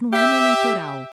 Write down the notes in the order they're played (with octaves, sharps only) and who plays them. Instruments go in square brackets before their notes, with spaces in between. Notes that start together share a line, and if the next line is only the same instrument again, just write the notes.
[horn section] G4 E5